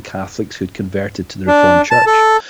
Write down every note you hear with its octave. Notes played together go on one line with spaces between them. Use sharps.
D4
A5
A4